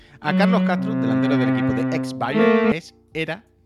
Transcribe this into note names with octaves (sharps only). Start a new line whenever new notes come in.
F#3
C3
A3 A#3